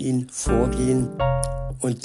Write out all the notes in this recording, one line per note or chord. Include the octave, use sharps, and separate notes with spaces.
A#1 D3 G3 A#3
E3
F1 C3 C#5 F5 A#5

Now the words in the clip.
ihn vorgehen und